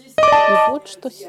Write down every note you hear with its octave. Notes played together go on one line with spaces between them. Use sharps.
D5 D#5 A5 D6